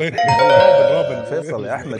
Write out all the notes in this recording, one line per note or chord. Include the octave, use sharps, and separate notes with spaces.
F5
A#5
C5
C#5
D5